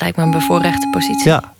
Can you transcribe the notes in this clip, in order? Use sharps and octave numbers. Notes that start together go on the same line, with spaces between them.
C#4 G#5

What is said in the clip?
lijkt me een bevoorrechte positie. Ja,